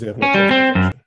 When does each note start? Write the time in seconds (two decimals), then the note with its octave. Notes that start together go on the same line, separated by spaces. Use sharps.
0.22 C#4
0.34 G3
0.51 C4
0.75 F#2